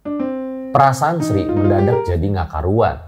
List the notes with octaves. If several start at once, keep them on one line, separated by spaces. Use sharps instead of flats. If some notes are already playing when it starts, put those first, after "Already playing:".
D4
C4
D#4
F4
D#4
F4
G4
A#4